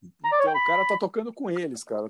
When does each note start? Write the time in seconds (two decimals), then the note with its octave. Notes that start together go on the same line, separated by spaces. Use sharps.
0.24 A#5
0.32 D5
0.40 C#5
0.47 G5
0.55 B5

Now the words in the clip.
Então, o cara tá tocando com eles, cara.